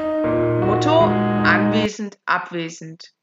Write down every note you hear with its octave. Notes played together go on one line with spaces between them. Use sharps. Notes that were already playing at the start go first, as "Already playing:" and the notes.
Already playing: D#4
A#2
F#4
G#3
D#4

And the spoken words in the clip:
Motto anwesend, abwesend.